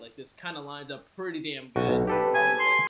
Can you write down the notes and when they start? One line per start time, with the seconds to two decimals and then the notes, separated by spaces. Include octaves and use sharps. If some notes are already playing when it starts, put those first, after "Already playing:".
1.76 B1 F#4
1.89 B1
2.07 G4 A4 B4
2.34 G#5
2.60 C6